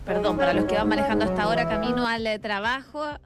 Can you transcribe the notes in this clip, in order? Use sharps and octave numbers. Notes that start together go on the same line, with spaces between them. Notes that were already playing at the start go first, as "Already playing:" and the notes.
G#3
G#2
C#4
G#2
F#3
G#2
C#4
G#2
F#3
E3
E4
E3
B3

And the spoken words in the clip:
Perdón, para los que van manejando hasta ahora camino al eh, trabajo,